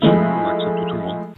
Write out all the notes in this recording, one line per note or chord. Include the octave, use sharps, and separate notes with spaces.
F3 G#3 A3 E4